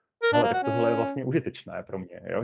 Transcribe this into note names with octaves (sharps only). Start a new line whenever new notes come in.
A#4
D4
A#3
F#4
C#4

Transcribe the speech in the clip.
hele, tak tohle je vlastně užitečné pro mě, jo?